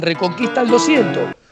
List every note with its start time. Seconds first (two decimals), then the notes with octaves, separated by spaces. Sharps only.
0.15 B2
0.41 A#3 D4
0.68 F#2 E4
0.95 C#3 F#3 C#4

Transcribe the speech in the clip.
Reconquista al 200,